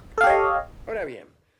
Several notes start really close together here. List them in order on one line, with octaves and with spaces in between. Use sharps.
A4 F5 G4 C#5 D#5